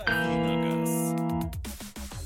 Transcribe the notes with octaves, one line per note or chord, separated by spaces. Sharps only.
E3 A#3 G6